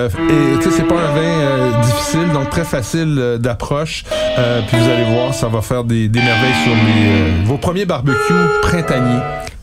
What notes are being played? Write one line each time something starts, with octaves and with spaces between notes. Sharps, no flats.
E3
D4
A3 C4 D#5
G#3 D4 E4
D#2 G5
G#4 A4 F6
D#2 D3 B3 E5